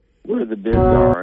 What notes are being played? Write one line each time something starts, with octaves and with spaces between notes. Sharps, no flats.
B2 F#3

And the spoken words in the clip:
where the bids are.